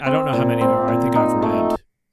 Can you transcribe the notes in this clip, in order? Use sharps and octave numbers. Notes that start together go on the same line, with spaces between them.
C4
A#2
C4
A#2
D#4
A3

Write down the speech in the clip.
I don't know how many there are. I think I've read